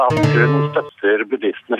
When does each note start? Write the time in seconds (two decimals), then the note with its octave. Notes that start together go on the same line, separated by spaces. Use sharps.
0.10 D#3
0.17 D#4
0.23 D3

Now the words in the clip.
at hun støtter buddhistene.